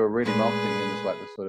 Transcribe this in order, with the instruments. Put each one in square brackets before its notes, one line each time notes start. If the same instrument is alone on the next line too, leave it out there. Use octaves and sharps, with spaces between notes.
[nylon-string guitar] A#2 G#3 A3 [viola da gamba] G#4 B4